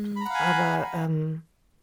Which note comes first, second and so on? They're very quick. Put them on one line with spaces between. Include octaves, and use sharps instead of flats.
B5 A#5 F#5 F5 G#5